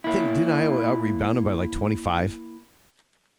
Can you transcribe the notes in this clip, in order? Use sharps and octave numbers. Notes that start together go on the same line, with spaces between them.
A#3 E4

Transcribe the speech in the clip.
think didn't Iowa out rebound them by like twenty five?